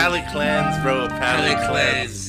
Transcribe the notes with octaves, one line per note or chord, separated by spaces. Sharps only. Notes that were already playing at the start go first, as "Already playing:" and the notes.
Already playing: F5 A5
F2
G3
F5
D#3 D#5 G5
G2
G2
A#5
G2 A5
G5
A#2 D5 F5
C2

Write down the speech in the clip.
palate cleanse, bro. A palate, Palate cleanse.